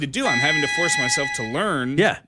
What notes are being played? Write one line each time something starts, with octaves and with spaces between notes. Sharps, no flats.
G#5 B6